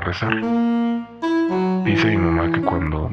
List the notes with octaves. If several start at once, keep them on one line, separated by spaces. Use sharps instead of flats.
A2
A#3
E4
F#3
E3
C#4